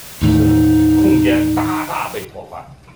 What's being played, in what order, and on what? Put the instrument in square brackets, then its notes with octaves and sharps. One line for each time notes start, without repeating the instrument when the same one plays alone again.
[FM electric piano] D#2 A2 E3 [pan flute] D#4